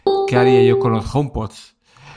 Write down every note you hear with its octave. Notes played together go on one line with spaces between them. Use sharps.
G4
G4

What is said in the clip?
¿qué haría yo con los HomePods?